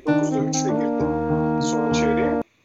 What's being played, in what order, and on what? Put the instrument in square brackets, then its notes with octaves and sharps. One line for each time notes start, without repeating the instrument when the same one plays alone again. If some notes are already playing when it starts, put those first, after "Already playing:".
[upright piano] D#3 [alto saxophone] D4
[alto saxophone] C4
[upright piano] D#3
[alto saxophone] C4
[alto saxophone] A3 [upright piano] D4
[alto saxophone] A#3
[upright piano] D#2
D#3
D#3
D#2
D4